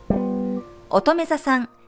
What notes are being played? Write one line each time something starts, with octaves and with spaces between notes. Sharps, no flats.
G3 A3 B3